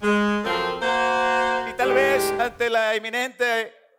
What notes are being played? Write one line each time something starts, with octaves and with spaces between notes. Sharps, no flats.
G#3
F#2 F3 C4 F4 A4 A#4
A#3 F#4 C5
E2 A2 G#3 D4 G4